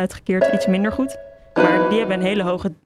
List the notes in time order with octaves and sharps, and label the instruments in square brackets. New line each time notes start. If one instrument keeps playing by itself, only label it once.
[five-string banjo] C#5 E5
E3 D#4 F#4 B4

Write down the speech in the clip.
uitgekeerd, iets minder goed. Maar die hebben een hele hoge